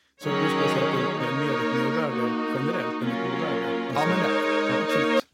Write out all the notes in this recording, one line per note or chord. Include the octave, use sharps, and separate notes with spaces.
D#3 F#3 C#4 G#4 C#5
A#3 D#4 A#4 C#5
A#3 D#4 F#4
F#3 A#3 C#4 F4 A#4
G#3 D#4 A#4 C#5
A#3 D#4 A#4 C#5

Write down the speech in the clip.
Så du skulle säga att det är mer ett mervärde generellt än ett ovärde? Alltså- ja, men det är det. ja. Absolut.